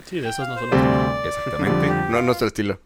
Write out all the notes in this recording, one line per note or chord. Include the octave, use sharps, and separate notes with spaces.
G5
F5
C5
D2 C3 G3 C4 D5
F2 D3 G3 D5
G4
F4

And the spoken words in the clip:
Sí, de esos no solemos tener. Exactamente. No es nuestro estilo.